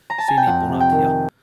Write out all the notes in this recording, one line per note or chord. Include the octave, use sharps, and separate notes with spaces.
A#5
A5
G#5
G5
F2 F#5
C3
G5
D#3